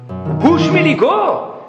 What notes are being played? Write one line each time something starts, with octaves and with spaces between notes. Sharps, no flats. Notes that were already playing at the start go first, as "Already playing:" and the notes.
Already playing: B2
F#2
D#3
G2 G#5
G#5
E3 D#5
D#5